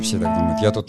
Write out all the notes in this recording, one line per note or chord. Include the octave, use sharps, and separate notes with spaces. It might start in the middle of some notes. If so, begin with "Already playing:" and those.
Already playing: A2
E5 A5